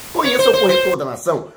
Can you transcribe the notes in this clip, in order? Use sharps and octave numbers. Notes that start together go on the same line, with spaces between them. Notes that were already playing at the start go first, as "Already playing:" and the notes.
C#5
C5
C5
C5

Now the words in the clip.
Conheça o corretor da nação.